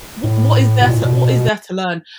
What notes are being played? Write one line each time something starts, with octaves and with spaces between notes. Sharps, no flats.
A2
B2
A#2
B2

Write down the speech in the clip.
what, what is there to what is there to learn?